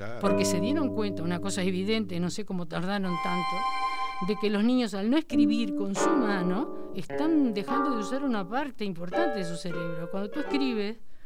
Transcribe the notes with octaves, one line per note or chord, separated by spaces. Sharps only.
G2 B4 D#5
G5 C6
D4
F#3 G#3 D4 D#4 A#4 D5
C#3
C#4 G4 A#4
A4 C#5 D5 G5
A#4 C5
B4 C#5
G4 A4 A5